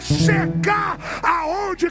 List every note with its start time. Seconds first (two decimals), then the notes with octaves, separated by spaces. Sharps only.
0.10 D3
0.20 E3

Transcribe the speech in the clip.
chegar aonde